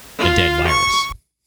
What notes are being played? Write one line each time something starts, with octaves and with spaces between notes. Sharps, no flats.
F4
C#6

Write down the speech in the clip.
a dead virus